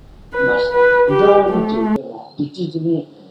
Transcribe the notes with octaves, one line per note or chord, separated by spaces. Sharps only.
B4
B4
G4
A3